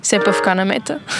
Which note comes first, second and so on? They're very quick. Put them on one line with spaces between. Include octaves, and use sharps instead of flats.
D5 A#4 D#4 G#4 C#5